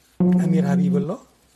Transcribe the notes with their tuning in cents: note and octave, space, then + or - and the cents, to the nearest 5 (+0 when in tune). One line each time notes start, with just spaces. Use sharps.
F#3 -30